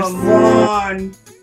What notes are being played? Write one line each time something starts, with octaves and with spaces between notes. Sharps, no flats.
A#2 G3 C4